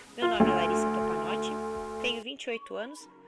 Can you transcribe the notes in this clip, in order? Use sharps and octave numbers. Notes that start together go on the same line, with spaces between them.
F4
D2